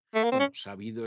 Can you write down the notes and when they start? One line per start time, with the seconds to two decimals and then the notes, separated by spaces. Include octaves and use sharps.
0.15 A3
0.24 A#3
0.32 C4
0.40 C#4